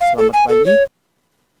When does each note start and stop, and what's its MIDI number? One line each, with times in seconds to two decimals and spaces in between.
0.01 0.13 77
0.18 0.27 69
0.33 0.45 80
0.49 0.65 69
0.66 0.83 73